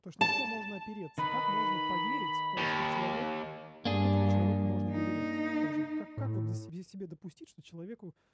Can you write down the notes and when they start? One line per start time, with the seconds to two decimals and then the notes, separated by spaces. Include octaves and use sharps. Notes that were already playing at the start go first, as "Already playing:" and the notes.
0.21 A5
1.18 D#3 D#4 B4 B5
2.58 D#2
3.85 G2 A#3 D4 G#4
4.91 D#4
6.17 A2